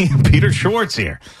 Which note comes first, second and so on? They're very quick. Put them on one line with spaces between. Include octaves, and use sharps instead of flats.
C#3 A#2 G2